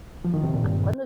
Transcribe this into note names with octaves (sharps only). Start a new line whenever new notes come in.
F3
D#3
C3
A#2
G2